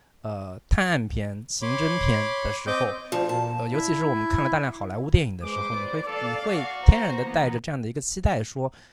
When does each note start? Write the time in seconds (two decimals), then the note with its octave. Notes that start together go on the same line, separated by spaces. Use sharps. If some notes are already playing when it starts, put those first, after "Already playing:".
1.62 C#5 B5 C6 D6
2.67 C4 D#5 G5 D6 G6
3.12 D2 F3
3.29 A#2 A5
3.73 E4
5.43 G#3 B4 C5 D6
5.74 D5
6.07 A4 F5
6.46 F#4
6.84 C5 A#5
7.23 E3 A#3 B3